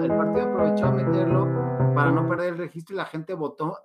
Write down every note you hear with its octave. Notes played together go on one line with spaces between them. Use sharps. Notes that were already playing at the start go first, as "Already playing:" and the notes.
Already playing: E3
G#3
B3
G#3
C3
E3
C3
B3
C3
E3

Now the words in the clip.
El partido aprovechó a meterlo para no perder el registro y la gente votó.